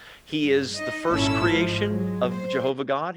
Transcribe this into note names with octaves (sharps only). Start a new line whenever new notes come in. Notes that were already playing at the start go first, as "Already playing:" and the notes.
G2
D#4 D#5
G#1 A#2 C#4 E4 A4 E6
G#2 F3
F#3 G#3
C5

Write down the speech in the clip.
He is the first creation of Jehovah God.